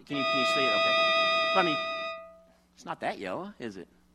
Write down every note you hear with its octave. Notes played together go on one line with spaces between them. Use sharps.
E5 D#6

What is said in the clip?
Can you, can you see it? Okay. But I mean, it's not that yellow, is it?